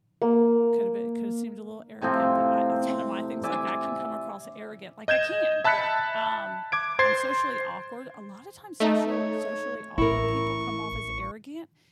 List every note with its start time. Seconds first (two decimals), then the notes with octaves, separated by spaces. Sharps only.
0.22 A#3
2.01 A2 C3 F3 C4
3.44 D5 E5 G#5
5.08 D#5 G6 G#6 E7
5.64 E5 A5 B5 F#6 B6 C#7
6.72 D6 G#6 D7
6.99 C5 C6 G#6 A6 C7
8.80 A3 D#4
9.10 C#5
9.98 A1 E4 A#4 C#6